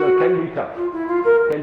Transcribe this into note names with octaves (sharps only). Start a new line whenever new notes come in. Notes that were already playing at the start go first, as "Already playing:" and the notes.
Already playing: F#4
F4
E4
F4
A#4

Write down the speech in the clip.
uh, can be tough. Can